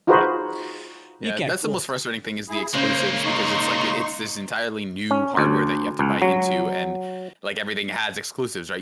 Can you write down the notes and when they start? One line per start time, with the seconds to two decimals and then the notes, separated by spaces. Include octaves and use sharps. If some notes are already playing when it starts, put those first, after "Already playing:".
0.07 D#4 F4 F#4 G#4 B4 C5
2.48 E4 G#4
2.74 C#3 G#3 A#3 C5
3.25 D#4 C6 C#6
5.11 C#4
5.37 D2
5.99 C#2
6.22 F#3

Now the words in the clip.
But you Yeah, can't that's the most frustrating thing is the exclusives because it's like it's this entirely new hardware that you have to buy into and like everything has exclusives, right?